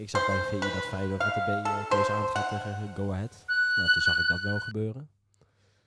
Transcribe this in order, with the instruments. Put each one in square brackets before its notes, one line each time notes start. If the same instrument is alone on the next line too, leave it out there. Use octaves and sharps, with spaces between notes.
[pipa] C5
B4
F5
A4
C5
F#5
[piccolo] F#6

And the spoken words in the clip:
Ik zag bij VI dat Feyenoord met de B-keuze aan had tegen Go Ahead. Nou, toen zag ik dat wel gebeuren.